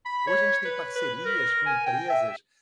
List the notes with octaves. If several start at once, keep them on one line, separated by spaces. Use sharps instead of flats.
B5
C#5
B4
B4
A#4
G#5
G5
E5